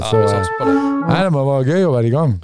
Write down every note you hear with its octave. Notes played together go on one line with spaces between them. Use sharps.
A4
C#4
E3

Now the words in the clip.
Ja, så vi eh, satser på det. nei, det var gøy å være i gang.